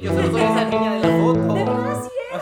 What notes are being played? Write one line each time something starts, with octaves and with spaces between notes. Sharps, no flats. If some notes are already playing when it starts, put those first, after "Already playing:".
Already playing: F#2
E3
A3
A3
E3
A2
B3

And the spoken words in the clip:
Yo se los doy a esa niña de la foto. De verdad así era.